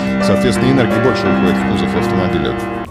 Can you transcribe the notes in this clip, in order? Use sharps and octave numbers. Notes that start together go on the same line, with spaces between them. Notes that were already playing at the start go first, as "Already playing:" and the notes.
Already playing: C2 G3 D5
C2 D5
A#2
G3 C#5
C2
C2
A#2